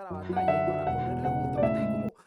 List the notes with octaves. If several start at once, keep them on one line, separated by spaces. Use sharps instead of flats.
F#2
F#3
F#5
D3 E5
F#3
E1 F#5
E2
C#3 F#5
C#3
D5
A2 E5
G#3